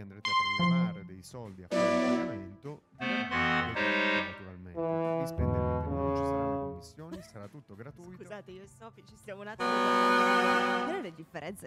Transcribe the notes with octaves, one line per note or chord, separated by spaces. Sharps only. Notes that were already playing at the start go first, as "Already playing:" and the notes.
C6
F3
F#3 B3 E4 D5
A3 B3 C5
F2 E3 B3 F#4 F#5 C6
G3 G#3 D#4 G4 C5 C#5
E3
E2 G#2 B2 D3
C#3
F#3 G3 B3